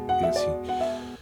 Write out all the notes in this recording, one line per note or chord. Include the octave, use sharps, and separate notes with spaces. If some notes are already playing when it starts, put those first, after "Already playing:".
Already playing: B2 G#3
F#5
E5
D5
F#5
E5